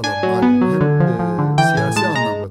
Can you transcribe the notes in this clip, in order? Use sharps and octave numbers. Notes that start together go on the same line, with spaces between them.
D4 G#5
F#3
B3
F#3
D3
F3
F3
D3
E3 G5
A2 G#5
G#3 A5
G#3 A#5